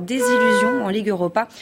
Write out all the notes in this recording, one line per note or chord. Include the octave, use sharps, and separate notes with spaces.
B4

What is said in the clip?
désillusion en Ligue Europa.